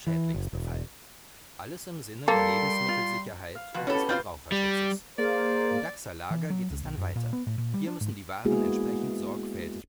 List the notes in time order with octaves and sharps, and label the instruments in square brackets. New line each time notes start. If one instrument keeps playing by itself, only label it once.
[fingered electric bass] E3
F#1
E1
[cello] G3 [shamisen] A#3 [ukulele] A4 [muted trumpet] C6
[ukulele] F4
[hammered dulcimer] F5
[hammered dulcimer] B2 F#5 B5 [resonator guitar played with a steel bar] F3
[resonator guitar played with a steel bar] A2 A4 [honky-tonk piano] C#4 [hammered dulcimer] G4
[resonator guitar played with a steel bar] C4 F4 C5 [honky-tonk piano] G6 A6
[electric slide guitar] G3
[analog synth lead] A#3 [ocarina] G#4 [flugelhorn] C5 [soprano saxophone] D5
[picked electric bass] E3
F#3
C#2
B1
F#2
A#2
B3
A2
A#2
G3
D4
G#2
[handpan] G#3 A#3 B3 E4 F#4 G#4